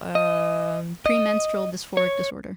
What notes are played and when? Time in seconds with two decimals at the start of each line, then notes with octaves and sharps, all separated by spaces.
0.15 D#5
1.06 D#5
1.97 C#5